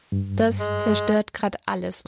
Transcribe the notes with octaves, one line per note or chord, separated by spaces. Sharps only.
G2
G#3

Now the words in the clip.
das zerstört gerade alles.